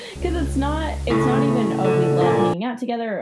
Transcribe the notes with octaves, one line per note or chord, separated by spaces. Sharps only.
C#2
A2 C#3 E3 A3
D3
A#2 A#4 D5 G#5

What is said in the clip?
it's not, it's not even, oh, we love hanging out together.